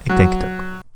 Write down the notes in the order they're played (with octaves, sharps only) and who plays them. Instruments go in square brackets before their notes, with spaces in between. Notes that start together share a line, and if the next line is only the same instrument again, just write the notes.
[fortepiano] F#3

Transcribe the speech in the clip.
Ik denk het ook.